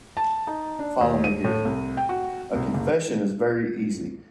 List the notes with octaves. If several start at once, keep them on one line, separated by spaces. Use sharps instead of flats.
A5
D#4
D4
D#2
D#7
A2
C2
G5
F#4
C2
F#1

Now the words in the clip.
Follow me here. A confession is very easy.